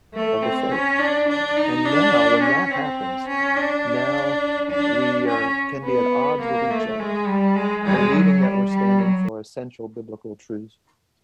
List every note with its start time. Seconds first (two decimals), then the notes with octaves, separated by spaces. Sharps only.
0.14 A3
0.43 C4
0.72 C#4
1.00 D4
1.29 D4
1.57 D#4
1.86 D4
2.43 C#4
2.71 C4
3.28 C#4
3.56 D4
4.71 D4
5.28 C#4
5.85 B3
6.42 A#3
6.71 A3
6.99 G#3
7.27 G3
7.56 G#3
7.85 G#3
8.13 F#3
8.42 G3
8.70 G3
8.98 F#3